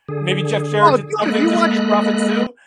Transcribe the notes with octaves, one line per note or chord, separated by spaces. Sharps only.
D3 G#4
G#3 A#3 A4 D#5 B5 F#6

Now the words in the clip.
Maybe Jeff oh, Jarrett Oh, did dude, something to watched- Street Profits too.